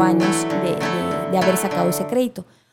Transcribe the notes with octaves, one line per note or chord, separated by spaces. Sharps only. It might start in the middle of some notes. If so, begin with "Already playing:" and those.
Already playing: D3 E3
F#3 A3 E4 A4
D3
F#3 A3 E4 A4
D3
F#3 A3 E4 A4
D3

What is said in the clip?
años de, de, de haber sacado ese crédito.